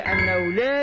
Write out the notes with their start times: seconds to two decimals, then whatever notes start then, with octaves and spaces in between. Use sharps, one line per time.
0.06 C7
0.12 G#6
0.19 C#7